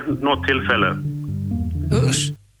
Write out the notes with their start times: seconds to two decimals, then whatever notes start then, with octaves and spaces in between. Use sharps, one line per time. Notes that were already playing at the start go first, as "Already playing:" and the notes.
0.10 C3
0.34 F2
0.58 G2
0.81 D3
1.05 D3
1.28 G2
1.51 E2 A#3
1.75 D3
1.83 E3
1.91 F3
1.98 D3 E3
2.14 D3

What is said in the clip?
något tillfälle. Usch.